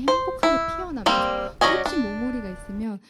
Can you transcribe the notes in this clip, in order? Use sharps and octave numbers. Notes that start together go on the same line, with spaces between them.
C5
E4
G3 A#3 C4
F#3 C#4 D5 D#5 G#5
D4